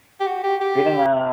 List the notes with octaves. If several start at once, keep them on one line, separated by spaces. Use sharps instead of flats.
G4
F#4
G4
G4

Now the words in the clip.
Πήρα να.